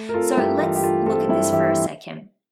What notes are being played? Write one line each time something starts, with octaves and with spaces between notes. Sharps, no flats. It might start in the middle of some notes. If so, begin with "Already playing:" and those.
Already playing: A3
A#4
C4 F4 A4
G2 E4 G4
E3 F4
G4
A3 F4
C4 F4 A4
G2 E4 G4
E3 E4 G4